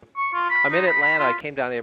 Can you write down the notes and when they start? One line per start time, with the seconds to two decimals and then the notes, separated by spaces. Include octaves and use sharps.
0.17 C#6
0.34 F4
0.50 B5
0.71 D#4
0.87 B5
1.02 B5
1.19 F4